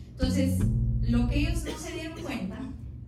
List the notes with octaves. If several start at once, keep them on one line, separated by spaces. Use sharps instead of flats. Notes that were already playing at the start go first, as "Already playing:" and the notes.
F#2
F1 A#1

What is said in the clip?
Entonces, lo que ellos no se dieron cuenta